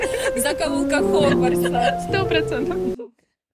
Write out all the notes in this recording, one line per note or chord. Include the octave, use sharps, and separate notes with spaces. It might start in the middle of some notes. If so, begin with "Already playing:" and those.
C5
C#4
G3
F3
F5
C2
A4
F#3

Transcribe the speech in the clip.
В закоулках Хогвартса. Сто процентов.